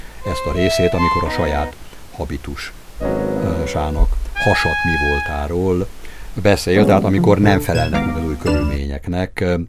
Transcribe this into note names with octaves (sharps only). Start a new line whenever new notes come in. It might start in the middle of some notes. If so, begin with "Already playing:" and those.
C5
E5
A5 C6
B3 D#4
G#1 F#3 C#4 B4 D#5
G#5
F3 G3 G#3 B3 C#4 F#4
C#3 F3
A#1 D3 A4
A#2 G#6 E7
G#1 G#2 B3 F5 A#5 D6
E2 D4 B4 D5 F6 E7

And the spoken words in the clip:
ezt a részét, amikor a saját habitusának hasat mi voltáról beszél, tehát amikor nem felelnek meg az új körülményeknek